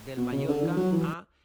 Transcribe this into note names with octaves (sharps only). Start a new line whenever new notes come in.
B2
C#3
D3
E3
F#3
E3